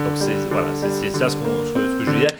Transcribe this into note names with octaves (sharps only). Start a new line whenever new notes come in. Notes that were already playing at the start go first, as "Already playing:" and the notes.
Already playing: D3
G3
D3
G3
D3
A#3
C4
D3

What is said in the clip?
donc c'est voilà, c'est ça ce, que, ce que je disais.